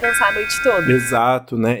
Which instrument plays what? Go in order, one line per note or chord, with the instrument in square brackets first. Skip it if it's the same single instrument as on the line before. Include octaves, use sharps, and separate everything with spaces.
[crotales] F6 G6 G#6 B6 C#7 D#7